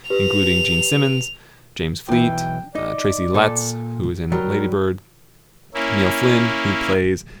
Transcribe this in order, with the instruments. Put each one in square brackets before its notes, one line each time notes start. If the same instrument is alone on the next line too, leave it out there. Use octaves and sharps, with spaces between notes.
[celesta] G4 B4 [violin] F7
[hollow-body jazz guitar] B1 E3 [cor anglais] G5
[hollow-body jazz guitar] D#4 [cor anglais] D5
[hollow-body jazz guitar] A#2 A4
[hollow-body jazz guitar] F#3 G3 [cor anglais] A#4
[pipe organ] A#3 C#4 E4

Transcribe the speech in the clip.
including Gene Simmons, James Fleet, uh, Tracy Letts, who is in Ladybird, Neil Flynn, who plays